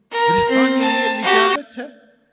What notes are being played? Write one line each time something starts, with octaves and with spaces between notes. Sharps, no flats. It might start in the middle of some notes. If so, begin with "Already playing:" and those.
A#4
C4
A5
F#4 G4